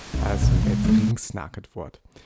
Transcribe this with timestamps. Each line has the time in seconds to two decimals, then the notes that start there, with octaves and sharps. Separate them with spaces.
0.14 C2
0.41 A1 B2
0.62 G#3
0.84 G#3 A3